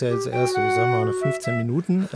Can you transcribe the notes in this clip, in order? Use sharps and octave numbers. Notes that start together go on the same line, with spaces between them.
G4
F#4 G5
F#5
E5
E5